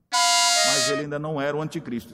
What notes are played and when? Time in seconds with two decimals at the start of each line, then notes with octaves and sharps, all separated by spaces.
0.13 C#4 F5 B5
0.55 D#5